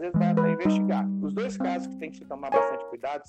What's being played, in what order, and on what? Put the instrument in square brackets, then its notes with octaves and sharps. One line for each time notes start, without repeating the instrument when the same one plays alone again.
[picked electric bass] E3 G#3
[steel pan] B4
[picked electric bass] G3 [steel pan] D#4
[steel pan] C4
A#4 C#5 G#5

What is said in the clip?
vezes vai até investigar. Os dois casos que tem que se tomar bastante cuidado